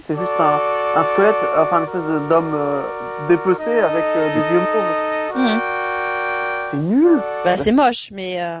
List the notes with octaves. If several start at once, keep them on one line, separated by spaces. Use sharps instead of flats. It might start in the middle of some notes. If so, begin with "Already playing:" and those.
F#4 A4 D5
F#4 A#4 D5
D#4 A4 D#5
F#4 A#4 D5 G5
F#4 A4 D5 F#5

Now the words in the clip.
C'est juste un, un squelette, enfin, une espèce d'homme euh, dépecé avec euh, des yeux mauves. Mhm. C'est nul. Bah, c'est moche, mais euh...